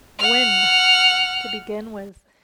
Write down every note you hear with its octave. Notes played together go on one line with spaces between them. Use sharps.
F#5 F6